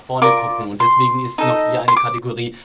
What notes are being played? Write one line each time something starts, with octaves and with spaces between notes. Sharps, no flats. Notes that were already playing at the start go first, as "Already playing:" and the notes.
F4 A#4 D5 D6
C6
D#4 A4 D#5
C6
D6